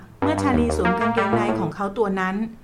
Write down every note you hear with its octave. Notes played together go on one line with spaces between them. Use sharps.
G2
G2
D#2
D#2
A#3
A#3
G3
A#2
A2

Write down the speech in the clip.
เมื่อชาลีสวมกางเกงในของเขาตัวนั้น